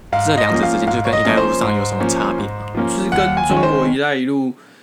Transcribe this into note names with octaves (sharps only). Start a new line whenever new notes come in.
G#2 F5
D#5
F3 A#3 C#4
F5
G#2 F5
C#5
D#5
F3 A#3 C#4
C5
G#2
F3 A#3 C#4
G#2
F3 A#3 C#4
D#2 F#5
G#5
D#3 G#3 C#4
C#5
C5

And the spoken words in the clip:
这两者之间，就跟“一带一路”上有什么差别吗？就是跟中国“一带一路”